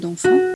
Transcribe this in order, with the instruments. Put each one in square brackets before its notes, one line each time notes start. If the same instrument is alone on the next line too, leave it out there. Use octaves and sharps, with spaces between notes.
[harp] F#4